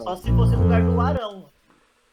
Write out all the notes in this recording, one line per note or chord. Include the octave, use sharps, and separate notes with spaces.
A#1
F2